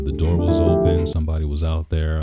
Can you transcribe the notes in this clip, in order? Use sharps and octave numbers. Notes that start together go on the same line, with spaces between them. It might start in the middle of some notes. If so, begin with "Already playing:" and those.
Already playing: G4
D2
D3 F3 A3
D4
D2 E4
D3 F3 A3 G4
D2 A4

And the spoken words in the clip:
the door was open, somebody was out there.